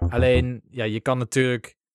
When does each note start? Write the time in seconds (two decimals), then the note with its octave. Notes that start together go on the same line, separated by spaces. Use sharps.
0.02 F2
0.18 F2
0.35 E2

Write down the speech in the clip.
Alleen, ja, je kan natuurlijk